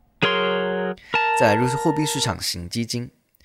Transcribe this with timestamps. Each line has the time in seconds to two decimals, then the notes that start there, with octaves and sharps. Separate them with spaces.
0.23 F#3 G#4 A#4 C#5 C6
1.14 A#4 A5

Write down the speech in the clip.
再来，若是货币市场型基金，